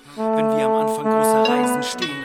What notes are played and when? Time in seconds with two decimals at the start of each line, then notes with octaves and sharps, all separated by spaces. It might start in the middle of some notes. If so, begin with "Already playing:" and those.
0.19 A3
1.05 A3
1.47 B3